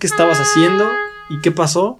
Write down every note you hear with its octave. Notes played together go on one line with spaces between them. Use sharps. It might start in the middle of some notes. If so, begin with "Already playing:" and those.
G#4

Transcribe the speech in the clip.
¿Qué estabas haciendo? ¿Y qué pasó?